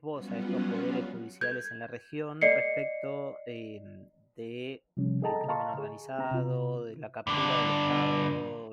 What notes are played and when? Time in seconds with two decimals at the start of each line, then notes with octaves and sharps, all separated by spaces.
0.11 F#3 G3 B3 C#4 F4 F#4
1.41 G6 G#6
2.41 D5 D#5 C7 C#7
4.97 C3 F3 G3 C#4
5.22 G#4 A4 D#5 G5 A5 A#5
5.48 D#5 F5 A5 A#5 C6 C#6
5.78 G#4
6.19 C4 A#5
6.32 C3 F4
7.27 G2 D3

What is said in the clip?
vos a estos poderes judiciales en la región respecto em, de el crimen organizado, de la captura del Estado,